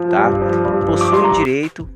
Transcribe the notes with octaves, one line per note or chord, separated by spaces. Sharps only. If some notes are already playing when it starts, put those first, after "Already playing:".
Already playing: F3
G2
F3
G2
F3
D6
G2 C6
A#5